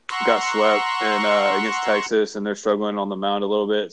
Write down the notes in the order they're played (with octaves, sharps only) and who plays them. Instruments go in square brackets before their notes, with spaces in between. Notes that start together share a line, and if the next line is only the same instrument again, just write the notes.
[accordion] F#5 A#5 C6 C#6 E6 F#6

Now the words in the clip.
got swept in uh, against Texas, and they're struggling on the mound a little bit.